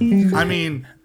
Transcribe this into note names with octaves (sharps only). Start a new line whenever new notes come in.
A#3
G3
F#3
G4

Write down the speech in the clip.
I mean,